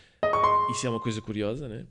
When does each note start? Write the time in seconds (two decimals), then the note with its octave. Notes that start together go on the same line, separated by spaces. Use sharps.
0.23 D#5
0.33 C#6
0.44 C6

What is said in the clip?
isso é uma coisa curiosa, né?